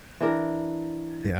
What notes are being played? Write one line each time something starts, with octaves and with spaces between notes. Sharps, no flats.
E3 D4 A#4